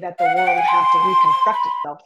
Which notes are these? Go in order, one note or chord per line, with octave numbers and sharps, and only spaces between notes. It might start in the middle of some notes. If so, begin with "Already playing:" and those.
F5
F#5
F#5
G5
G#5
C6
B5